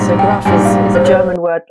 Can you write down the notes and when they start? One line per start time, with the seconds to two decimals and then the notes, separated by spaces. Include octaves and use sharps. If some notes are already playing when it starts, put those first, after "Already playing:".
Already playing: A#1 G#2 G3
0.19 G5
0.45 A#1 G#2 G3 G#5
0.65 F5
0.95 C5
1.05 C#5